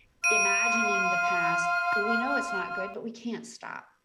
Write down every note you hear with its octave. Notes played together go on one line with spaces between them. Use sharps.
F5 C6 F6 D#7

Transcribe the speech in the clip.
imagining the past. We know it's not good, but we can't stop.